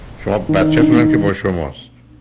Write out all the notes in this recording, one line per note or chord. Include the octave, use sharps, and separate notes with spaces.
D#3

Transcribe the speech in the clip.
شما بچه‌تون هم که با شماست.